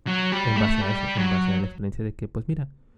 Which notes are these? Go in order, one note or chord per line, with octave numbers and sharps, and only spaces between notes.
F#3
G3
A3
G3
F#3